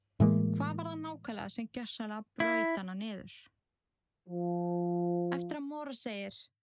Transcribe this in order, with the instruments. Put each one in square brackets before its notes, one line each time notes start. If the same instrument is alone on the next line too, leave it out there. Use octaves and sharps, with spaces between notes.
[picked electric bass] A2 E3 G#3 A#3
[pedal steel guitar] E4
[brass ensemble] F3